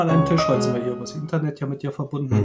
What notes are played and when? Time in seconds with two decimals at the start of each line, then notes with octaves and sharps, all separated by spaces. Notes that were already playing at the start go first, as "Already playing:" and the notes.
0.09 C#2 C#5 C#6
0.38 D#5 D#6
0.53 B2 G#3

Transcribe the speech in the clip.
an einem Tisch. Heute sind wir hier übers Internet ja mit dir verbunden, Mhm.